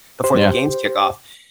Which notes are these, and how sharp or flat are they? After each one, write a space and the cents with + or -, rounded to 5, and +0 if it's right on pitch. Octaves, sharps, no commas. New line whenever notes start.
G4 +0 C5 +0